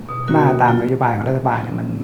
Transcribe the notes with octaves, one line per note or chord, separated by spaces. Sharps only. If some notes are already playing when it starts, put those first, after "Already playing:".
B2
A#3 C#4 F#4 A#4
B2
F#3 A#3 F4